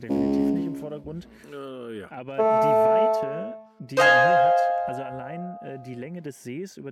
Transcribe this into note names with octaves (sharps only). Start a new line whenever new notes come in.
C#2
A3
C5 D#5 F5 G#5